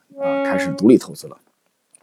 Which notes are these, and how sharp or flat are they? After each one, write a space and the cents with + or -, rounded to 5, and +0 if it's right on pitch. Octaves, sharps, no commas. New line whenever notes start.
C#4 -5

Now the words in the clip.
啊，开始独立投资了。